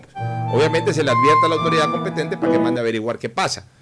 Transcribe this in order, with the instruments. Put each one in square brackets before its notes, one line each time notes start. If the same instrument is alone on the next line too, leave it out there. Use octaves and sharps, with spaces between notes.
[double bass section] A#2 E3 [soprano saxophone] G5
[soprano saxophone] A5
C6
[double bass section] E3 A#3 B3 [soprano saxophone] D6
[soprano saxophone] G#5
[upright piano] E3 B3 [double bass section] G3 [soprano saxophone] D#5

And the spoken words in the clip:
Pues. Obviamente se le advierte a la autoridad competente para que mande a averiguar qué pasa.